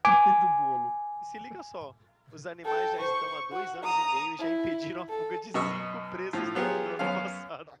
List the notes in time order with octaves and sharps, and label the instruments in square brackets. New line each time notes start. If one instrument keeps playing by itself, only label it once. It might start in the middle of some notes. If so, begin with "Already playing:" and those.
[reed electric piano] G#5 D6
[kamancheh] A4 G5
C5 C#6
F#4
A#5 D#6
E4
A4
[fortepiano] F#2 B2 D#5 C#6 E6
A2 F3
F#3 B3 F4 G4 G#4
F#2 B3 C#4 F5